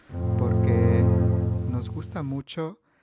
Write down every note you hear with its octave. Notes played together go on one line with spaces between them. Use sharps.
F2 A2